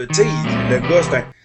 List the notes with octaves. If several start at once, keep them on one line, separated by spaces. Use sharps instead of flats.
D#3
A#2 F#3 G3 A3 C4
E2 C3 G4 B4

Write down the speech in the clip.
Tu sais, le gars, c'est un,